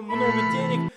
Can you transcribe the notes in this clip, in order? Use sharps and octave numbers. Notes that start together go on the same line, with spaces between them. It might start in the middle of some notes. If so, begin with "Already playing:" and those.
A#2 A3 A4 B5 F6 C#7
C3 E3